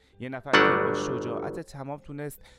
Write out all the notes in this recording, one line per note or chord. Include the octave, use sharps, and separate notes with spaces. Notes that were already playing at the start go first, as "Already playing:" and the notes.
G1 F#3 G3 A3 D4 F#5